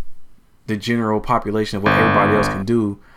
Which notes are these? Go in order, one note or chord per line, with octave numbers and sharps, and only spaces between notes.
G1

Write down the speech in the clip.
the general population of what everybody else can do,